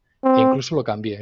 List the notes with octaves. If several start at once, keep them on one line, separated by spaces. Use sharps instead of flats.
C4